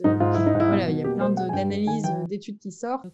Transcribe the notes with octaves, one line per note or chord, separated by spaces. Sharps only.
G#2 D#4
G#2 F4
G#2 E4
D#4
G#2
E4
B2
B2
A#3 G4
B2 C5
G#3 F#5
G#5
G2 G5
G#3
D#3 G#5
E3 G5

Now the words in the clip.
Euh, voilà, il y a plein d'analyses, euh, d'études qui sortent.